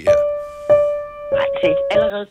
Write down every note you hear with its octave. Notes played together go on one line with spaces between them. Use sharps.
D5
D5
C#5
C#5
D5